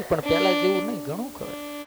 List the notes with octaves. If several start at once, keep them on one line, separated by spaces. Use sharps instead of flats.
D4
D4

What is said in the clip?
પણ પહેલાં જેવું નહીં, ઘણું ખવાય.